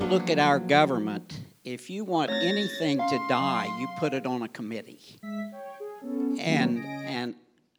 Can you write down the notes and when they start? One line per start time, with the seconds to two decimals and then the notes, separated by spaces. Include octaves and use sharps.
0.01 F3 F#3 A#3 B3 D4
2.28 A3 C4 C#5 A6 A#6
2.99 C#4 F5 C6
3.40 F#3
5.23 G#3 E5 B6
5.52 C#5 G5
5.80 G#4
5.99 B3 C#4 A4
6.46 D#3 F#3 G3 A#3 C#4
6.75 C#3 D#5 G#5 A#6 D7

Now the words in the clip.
look at our government, if you want anything to die, you put it on a committee. And and